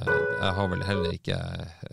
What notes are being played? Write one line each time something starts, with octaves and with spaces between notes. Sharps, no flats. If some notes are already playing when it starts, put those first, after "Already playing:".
G#4 B4 C#5 G#5
G#4 C#5